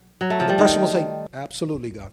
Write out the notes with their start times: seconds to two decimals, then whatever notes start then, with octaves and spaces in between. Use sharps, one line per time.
0.21 F#3
0.30 A3
0.40 F3
0.49 G3
0.59 D#3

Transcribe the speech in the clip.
And the person will say, Absolutely, God.